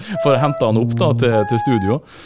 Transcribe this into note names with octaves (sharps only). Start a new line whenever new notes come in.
E5
A#2
G#5